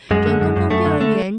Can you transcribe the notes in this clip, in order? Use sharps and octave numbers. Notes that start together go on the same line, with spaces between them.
F#2 G#3
D3
F#2
F#2
F#2 A3
D3
D3 A3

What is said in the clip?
准公共幼儿园。